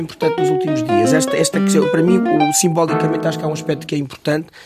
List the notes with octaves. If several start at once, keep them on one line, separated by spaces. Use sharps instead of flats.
A#4
F#4
D#4
F4
C4
C#5
G3
B4
A#3
F4
G5
D#3 E3 A3 B3 F#4 A4